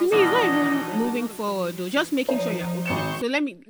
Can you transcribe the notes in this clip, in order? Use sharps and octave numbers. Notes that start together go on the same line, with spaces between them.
B2 E3 F3 D4 D#4 F#4 D#5
F3 D#4 C5
G#1 C5 C#6 G6 C#7 E7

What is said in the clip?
to me, it's not that. even There's moving forward though. Just making sure you're okay. So let me.